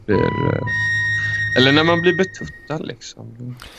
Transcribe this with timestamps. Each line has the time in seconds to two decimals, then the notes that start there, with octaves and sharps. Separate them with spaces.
0.12 D1 G#1 G#2 B5
0.67 A#6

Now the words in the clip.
blir... Eh, eller när man blir betuttad liksom.